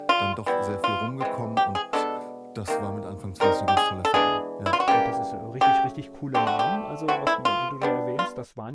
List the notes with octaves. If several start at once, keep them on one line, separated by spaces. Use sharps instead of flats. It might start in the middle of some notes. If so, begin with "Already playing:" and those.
Already playing: D3 G3
F4
E3 G3 B3 E4
F4
E3 G#3 C4
G4
G#4
B2 G#3 B3 D4 A4
C3 D#3 A#3
G3 C4 D#4 A#4
G4
G#4
A4
E3 G#3 B3 D4 G#4
E4
F4
F#4
C#3 E3 G3 A#3 G4
C#3 F#3 A3 C#4 G4
D3 F#3 A3 C4 G4
F#4
G4
E3 A3 C4 E4 F#4
E4
F4
G3 B3 D4
F4